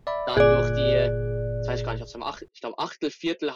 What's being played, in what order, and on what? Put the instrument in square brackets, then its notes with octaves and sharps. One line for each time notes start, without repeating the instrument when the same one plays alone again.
[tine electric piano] D5 E5 B5
[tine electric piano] G1 A#2 F#6 [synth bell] G#4 D5